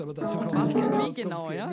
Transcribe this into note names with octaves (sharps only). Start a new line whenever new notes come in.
G#3 E4
D3 D#3 G#3 D4
B3 G#4 A4
C#4 G#4